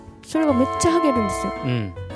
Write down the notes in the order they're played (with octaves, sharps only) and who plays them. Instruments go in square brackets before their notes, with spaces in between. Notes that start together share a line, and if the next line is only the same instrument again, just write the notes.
[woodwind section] E4 A4 F#5 C6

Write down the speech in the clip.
それがめっちゃハゲるんですよ。うん。